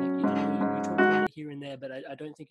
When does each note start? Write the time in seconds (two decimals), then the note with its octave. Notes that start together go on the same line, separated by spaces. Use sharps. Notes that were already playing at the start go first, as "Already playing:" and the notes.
Already playing: F#3 C#4
0.24 G#2
0.61 G#2
0.98 G#2 F#4